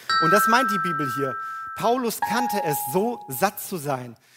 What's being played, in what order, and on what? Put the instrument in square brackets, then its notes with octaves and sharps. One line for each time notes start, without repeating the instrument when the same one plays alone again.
[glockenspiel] E6 G6 A#6
[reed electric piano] G#5 A#5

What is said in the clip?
Und das meint die Bibel hier. Paulus kannte es, so satt zu sein,